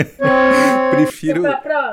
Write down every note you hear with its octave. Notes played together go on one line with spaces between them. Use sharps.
C4 C#5